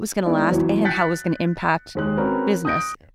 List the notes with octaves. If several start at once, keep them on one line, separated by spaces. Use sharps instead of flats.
G#3 A#3 B3 D#4 E4 D5
E2 E3 F#3
F#6 G6 A6 B6 C#7
D#2 G#3 F#6
C4 C#4 F#4 A#4 B4
D#6 F#6 G6 A#6 D7